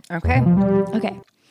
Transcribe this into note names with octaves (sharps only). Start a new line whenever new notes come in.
E2
B2
F3
G3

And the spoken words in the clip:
Okay. Okay.